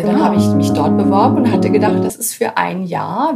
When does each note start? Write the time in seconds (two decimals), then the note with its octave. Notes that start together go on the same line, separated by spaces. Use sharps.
0.03 G#3
0.20 G#3
0.36 G#2
0.53 C#4
0.70 G#2
0.86 G#3
1.03 C#4
1.19 A2
1.37 A2
1.53 F#3
1.69 C#4
1.87 F#3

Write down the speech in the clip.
Und dann habe ich mich dort beworben und hatte gedacht, das ist für ein Jahr,